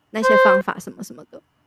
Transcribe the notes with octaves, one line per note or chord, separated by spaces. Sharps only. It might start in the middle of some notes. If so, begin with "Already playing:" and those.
C5